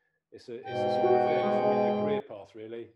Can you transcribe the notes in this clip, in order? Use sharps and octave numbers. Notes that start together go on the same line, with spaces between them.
G#2 B2 G5
F#4
C#6
G#3